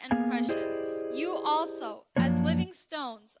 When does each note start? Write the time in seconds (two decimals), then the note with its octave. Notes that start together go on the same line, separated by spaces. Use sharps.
0.11 A#3 B3 G#4 F5 G#5
0.49 E4 G4 G#4 C5 D5 D#5
2.16 F#2 F3 A#3 D4 C#5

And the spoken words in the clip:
and precious. You also, as living stones,